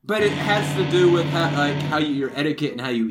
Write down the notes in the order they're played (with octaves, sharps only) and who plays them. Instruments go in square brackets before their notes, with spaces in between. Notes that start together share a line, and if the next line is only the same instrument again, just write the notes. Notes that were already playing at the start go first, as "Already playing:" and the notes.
[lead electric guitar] F#2 D3